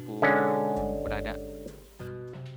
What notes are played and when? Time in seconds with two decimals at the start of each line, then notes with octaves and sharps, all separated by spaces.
0.22 D3 G#3 C#4